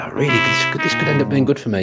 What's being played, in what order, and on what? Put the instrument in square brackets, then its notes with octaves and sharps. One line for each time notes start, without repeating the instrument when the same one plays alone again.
[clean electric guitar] C#3
[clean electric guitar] C3 [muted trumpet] E4
[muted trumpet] D#4
[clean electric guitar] A#2
A2
G#2